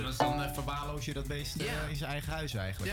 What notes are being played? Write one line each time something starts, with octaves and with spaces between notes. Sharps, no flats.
D4 F#4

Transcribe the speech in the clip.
Anders dan eh, verwaarloos je dat beest eh, Ja. in zijn eigen huis eigenlijk.